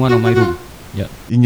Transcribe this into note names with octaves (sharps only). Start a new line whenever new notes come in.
F#4
F#4
F#4
F4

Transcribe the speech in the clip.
one of my room. In